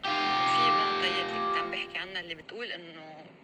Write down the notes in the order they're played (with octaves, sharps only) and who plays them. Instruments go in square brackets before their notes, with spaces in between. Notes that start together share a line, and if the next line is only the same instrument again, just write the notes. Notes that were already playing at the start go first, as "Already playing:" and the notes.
[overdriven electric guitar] F4 G4